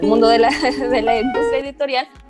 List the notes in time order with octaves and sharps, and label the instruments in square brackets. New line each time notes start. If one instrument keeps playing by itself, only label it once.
[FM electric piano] D4 G#4 A5
[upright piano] F#5
A#4